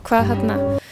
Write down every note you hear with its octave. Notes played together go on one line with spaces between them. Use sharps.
G2 G3
C#4
C#4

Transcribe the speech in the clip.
Hvað, hérna,